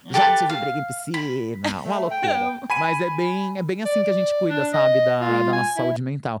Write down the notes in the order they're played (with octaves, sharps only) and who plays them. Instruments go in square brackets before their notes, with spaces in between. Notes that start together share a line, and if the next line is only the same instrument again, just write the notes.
[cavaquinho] G4 A4 B4 A5
F5
B5
[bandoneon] A3
G5
[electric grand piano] G#5 B5 D#7
[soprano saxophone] D5
D5
D4
D#5
F4
G#5
E4